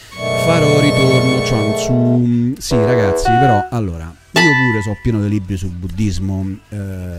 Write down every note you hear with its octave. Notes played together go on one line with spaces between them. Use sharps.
F#1 G#2 B2 D#3 A3 D5 C#6
E2
F#4
A5 B5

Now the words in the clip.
farò ritorno Chuan Tzu. Sì, ragazzi, però allora io pure so pieno di libri sul buddismo eh,